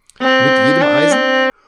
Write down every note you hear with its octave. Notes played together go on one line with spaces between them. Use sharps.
C4
D4
C4